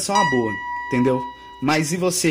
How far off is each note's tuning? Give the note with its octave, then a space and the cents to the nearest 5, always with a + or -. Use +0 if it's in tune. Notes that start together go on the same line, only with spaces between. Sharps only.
B5 -30